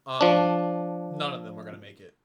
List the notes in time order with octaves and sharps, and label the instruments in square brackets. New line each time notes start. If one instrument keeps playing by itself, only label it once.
[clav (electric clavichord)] F3 D4